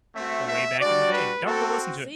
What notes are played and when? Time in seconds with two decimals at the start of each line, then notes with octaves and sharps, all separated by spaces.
0.14 A3 C4 F#4 E5
0.47 E5
0.80 G3 D4 F#4 D5
1.12 B4
1.44 C4 F#4 A4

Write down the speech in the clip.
It was way back in the day. it Don't go listen to it.